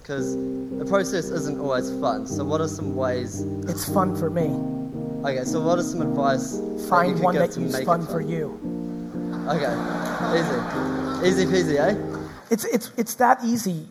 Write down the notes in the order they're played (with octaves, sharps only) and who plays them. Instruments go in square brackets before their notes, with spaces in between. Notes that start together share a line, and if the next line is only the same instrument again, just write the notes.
[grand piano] C3 G3 C4 G4 A#4
C3 G3 C4 G4 A#4
C3 G3 C4 G4 A#4
C3 G3 C4 G4 A#4
G2 D#3 G3
G2 D#3 G3
G2 D#3 G3
G2 D#3 G3
C3 D#3 A#3 D#4
C3 D#3 A#3 D#4
C3 D#3 A#3 D#4
C3 D#3 A#3 D#4
G3 A#3 D#4 G#4
G3 A#3 D#4 G#4
G3 A#3 D#4 G#4
G3 A#3 D#4 G#4
F3 A#3 D4
F3 A#3 D4
F3 A#3 D4
F3 A#3 D4
F2 D#3 G#3 C4 G4
F2 D#3 G#3 C4 G4
F2 D#3 G#3 C4 G4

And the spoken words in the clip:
Because the process isn't always fun. So, what are some ways? It's fun for me. Okay, so what are some advice? Find that you one give that make fun fun for you. Okay, easy, easy peasy, eh? It's, it's, it's that easy.